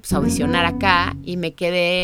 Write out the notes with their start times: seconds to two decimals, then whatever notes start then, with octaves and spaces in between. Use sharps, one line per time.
0.11 F#1 F2 C#3 F#3
0.22 A#3
0.42 B3